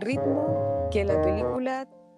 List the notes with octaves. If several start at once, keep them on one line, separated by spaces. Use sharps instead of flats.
F#2
G#2 C#3
D#3
C#3
G#2
E2
E2 D#3
B2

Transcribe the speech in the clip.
ritmo que la película